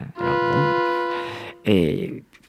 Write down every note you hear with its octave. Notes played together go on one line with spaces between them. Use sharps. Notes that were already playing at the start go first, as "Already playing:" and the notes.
F4 B4